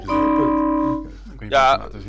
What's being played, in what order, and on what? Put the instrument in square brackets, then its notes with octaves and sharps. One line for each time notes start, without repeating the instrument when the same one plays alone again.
[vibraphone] C#4 D#4 D5 B5 C6